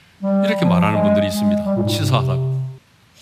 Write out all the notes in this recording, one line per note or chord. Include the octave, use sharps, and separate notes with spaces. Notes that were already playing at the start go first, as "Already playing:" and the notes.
G3
F3
G#3
G#3
G3
A#2
G#2
C3